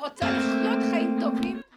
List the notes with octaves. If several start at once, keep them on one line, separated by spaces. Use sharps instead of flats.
A3 A#3 C4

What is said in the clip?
רוצה לחיות חיים טובים,